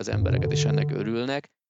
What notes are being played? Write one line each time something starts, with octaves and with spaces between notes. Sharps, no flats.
G#2
F#2
B2
D3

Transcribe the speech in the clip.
az embereket, és ennek örülnek